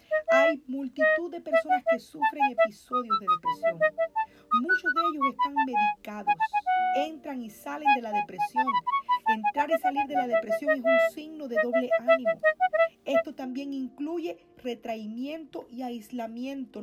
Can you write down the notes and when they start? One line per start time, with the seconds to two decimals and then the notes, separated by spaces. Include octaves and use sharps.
0.11 D#5
0.28 E5
0.99 D#5
1.52 E5
1.69 F#5
1.87 E5
2.22 A5
2.40 G#5
2.58 E5
2.93 D#6
3.10 E6
3.28 D#6
3.45 B5
3.63 E5
3.80 D#5
3.98 E5
4.16 A5
4.51 D#6
4.69 F#6
4.86 F#6
4.96 E6
5.03 D#6
5.21 C#6
5.39 B5
5.56 A5
5.74 G#5
6.27 G#5
6.40 A5
6.53 G#5
6.66 F#5
7.85 G#5
8.12 G#5
8.39 G#5
8.56 A5
8.67 C#6
8.73 B5
8.87 B5
8.92 C#6
9.09 B5
9.26 A5
9.44 G#5
9.57 A5
9.70 E5
9.83 F#5
9.96 G#5
10.14 F#5
10.32 E5
10.49 E5
10.67 D#5
10.84 E5
11.55 D#5
11.73 E5
11.90 E5
12.08 E5
12.25 E5
12.43 D#5
12.60 F#5
12.73 D#5
12.78 E5
13.13 E5